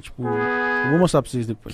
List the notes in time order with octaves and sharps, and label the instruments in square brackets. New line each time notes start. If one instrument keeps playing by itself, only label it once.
[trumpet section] B3 G#4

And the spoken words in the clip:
Tipo, eu vou mostrar pra vocês depois.